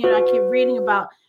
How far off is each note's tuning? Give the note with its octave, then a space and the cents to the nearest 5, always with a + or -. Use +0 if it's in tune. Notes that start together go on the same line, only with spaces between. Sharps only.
F#4 -20 B4 +45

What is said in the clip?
You know, I keep reading about